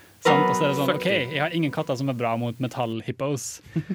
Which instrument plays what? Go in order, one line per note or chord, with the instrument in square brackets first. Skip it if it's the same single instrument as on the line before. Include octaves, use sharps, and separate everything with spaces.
[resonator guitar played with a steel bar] F#3 B3 A#4 B4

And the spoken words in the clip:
Sant? Og så er det sånn, Fuck OK, jeg har ingen katter som er bra mot metallhippos.